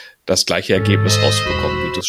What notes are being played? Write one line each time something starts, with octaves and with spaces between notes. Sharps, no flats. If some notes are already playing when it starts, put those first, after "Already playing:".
G#2 D#3 C#4 A4
C5 D#5 E6
E1 E2 F#4 B5